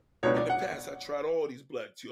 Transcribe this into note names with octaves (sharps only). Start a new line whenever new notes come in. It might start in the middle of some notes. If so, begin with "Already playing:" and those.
C#2 B2 F#3 B3 D4 C#5
D5
F#5